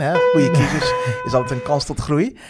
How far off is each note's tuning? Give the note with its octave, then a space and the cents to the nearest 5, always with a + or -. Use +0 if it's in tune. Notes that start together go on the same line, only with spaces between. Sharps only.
B4 +5
B4 +25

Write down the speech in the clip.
Hè? Goede crisis is altijd een kans tot groei.